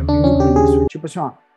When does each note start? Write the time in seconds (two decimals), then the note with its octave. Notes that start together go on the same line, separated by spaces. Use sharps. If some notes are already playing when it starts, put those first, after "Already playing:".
Already playing: D#2
0.09 D4
0.13 C#3
0.24 C#4
0.35 D#2
0.40 G4
0.56 D#2 G#4